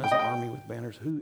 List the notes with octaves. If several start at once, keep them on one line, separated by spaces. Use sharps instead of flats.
G5
D#5
G5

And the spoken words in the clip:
as an army with banners. Who